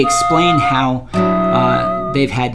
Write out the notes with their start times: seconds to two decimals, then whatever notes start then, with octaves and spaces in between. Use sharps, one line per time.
0.04 F5 D#6
1.14 F#3 D4 E4 E5 D#6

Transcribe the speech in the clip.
explain how uh, they've had